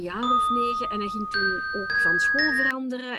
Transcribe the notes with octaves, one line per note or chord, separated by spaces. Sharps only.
D#6
G6
G#6
A#6